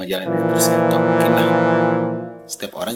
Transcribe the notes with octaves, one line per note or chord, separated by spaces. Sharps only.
A#2 E3 F3